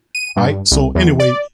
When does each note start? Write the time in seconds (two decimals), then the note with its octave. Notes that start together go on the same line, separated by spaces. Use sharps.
0.15 D#7
0.37 G2
0.71 C2
0.95 E2
1.20 D5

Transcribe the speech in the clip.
All right. So anyway,